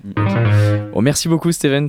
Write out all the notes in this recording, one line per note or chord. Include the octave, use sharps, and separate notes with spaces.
G#2
G3
A#2
G#2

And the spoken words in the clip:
Mm. Ok. Bon, merci beaucoup, Steven.